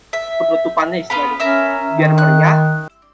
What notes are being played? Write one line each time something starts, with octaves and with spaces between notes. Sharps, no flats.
E5
B3 F4 B5
C#4 A#4 E5 E6
D#3
F#6